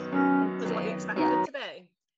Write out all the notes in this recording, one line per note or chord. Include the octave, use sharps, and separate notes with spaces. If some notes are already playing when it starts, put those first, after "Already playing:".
Already playing: F#2 D#3 F#3 B3
F#2 D#3 F#3 B3 C#4
F#2 D#3 F#3 B3
F#2 D#3 F#3 B3 D#4